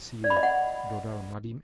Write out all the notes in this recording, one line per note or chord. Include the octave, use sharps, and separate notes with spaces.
D5
B5
D#5
F#5